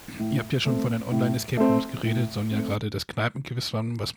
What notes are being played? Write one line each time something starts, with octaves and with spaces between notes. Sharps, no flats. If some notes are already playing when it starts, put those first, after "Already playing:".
A2
A3 C4
A2
A3 C4
A2
A3 C4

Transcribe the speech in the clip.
ihr habt ja schon von den Online-Escape Rooms geredet, Sonja gerade das Kneipenquiz waren, was